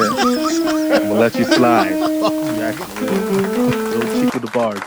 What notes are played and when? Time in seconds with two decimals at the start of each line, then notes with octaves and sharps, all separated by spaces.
0.12 C4
0.21 B3
0.36 D#4
0.50 E4
0.64 D#4
1.34 C4
1.49 E4
1.62 E4
1.76 D#4
1.90 D#4
3.01 C4
3.09 G3
3.16 A3
3.30 G3
3.45 A3
3.55 B3
3.67 A3
4.05 A3
4.14 B3